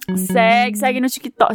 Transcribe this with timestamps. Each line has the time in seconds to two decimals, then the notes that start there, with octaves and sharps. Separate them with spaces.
0.09 F#3
0.30 F#3
0.50 G#3